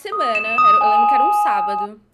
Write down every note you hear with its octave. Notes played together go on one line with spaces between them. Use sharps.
D#6
E7
D#6
G#5
G#5